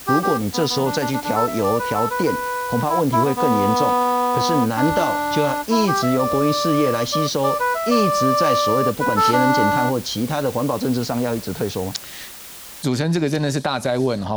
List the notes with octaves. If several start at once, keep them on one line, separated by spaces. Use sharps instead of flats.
G4
G4
B3
B3
D4
D4
D4
D4
A4
E5
D5
B4
A4
B4
B4
E4
E4
B3
B3
D4
E4
G4
E5
D5
D5
D5
B4
E5
D5
B4
A4
D4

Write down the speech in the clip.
如果你这时候再去调油、调电，恐怕问题会更严重。可是，难道就要一直由国营事业来吸收，一直在所谓的不管节能减碳或其他的环保政策上要一直退缩吗？主持人，这个真的是大灾问哈。